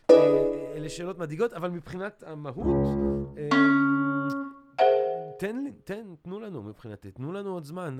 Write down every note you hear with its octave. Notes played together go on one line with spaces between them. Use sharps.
D4 E4 G#4 B4 D5 D#5
C#2
C#4
G#4 A#4 C5 E5 F#5